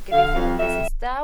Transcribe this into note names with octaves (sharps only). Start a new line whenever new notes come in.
D3 F5
F2
F2 E5